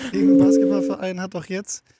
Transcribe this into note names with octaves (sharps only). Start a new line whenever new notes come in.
C#4
A4
C5